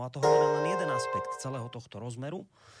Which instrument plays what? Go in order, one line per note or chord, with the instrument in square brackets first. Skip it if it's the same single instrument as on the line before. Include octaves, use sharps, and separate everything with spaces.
[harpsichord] G#4 A#4 [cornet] C5 [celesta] D5 F#5 F6